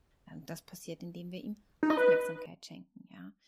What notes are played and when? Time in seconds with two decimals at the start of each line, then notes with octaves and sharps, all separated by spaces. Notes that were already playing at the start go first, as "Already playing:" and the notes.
1.83 D#4
1.90 D#5
1.97 B4